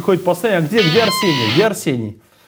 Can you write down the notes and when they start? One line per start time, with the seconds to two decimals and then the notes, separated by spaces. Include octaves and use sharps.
0.78 B3
0.94 G#2 F3
1.08 C6
1.22 C2 B5
1.49 A2 E3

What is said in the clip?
ходит по сцене, а где, где Арсений, где Арсений?